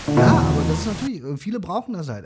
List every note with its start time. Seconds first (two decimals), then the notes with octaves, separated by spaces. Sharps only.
0.08 D3
0.17 B2
0.26 E2